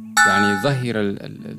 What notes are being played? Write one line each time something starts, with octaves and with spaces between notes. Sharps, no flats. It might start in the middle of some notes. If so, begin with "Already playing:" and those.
G#5 E6 F#6 A6